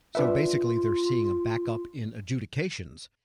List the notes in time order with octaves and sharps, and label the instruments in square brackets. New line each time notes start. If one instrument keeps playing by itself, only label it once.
[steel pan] D4 B4 E5 [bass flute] F4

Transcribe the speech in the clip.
So basically, they're seeing a backup in adjudications.